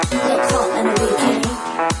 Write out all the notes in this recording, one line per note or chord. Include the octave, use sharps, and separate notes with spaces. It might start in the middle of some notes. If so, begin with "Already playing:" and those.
F#3 B3
D#4
F#4
B4
F#4
D#4
F#4
G#4
B4
G#4
F#3 B3 C#4
G#3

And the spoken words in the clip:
look hot in a bikini.